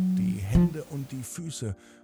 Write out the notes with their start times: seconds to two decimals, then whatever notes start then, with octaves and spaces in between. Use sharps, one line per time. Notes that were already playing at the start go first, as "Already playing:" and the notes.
Already playing: F#3
0.55 F3